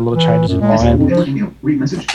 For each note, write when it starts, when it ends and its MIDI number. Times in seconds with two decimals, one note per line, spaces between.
0.14 0.45 52
0.48 0.60 42
0.61 0.74 56
0.79 0.96 39
0.97 1.08 41
1.10 1.20 53